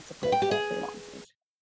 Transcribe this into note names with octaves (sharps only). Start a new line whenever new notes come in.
B4
G5
G4
G#4